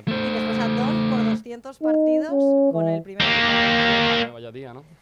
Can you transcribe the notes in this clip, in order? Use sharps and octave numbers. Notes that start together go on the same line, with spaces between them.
A3 C5
D#4
C#4
E3
A#3 G4